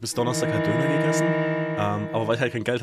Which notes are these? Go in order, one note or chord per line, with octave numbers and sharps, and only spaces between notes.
D#3 E3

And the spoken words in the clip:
bis Donnerstag halt Döner gegessen. Ähm, aber weil ich halt kein Geld